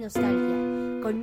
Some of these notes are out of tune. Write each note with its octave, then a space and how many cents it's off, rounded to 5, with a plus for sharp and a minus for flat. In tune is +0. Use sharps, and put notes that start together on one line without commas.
B3 +0 F4 +0